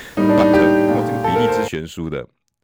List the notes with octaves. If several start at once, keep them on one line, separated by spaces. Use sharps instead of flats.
A2 G3 A#3 D#4
D4
D#4
G4
A#2 A3
A4
A#4
C5